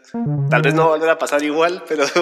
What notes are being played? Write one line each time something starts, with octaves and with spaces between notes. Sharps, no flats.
A#3
D3
C#3
D#3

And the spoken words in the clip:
tal vez no va a volver a pasar igual, pero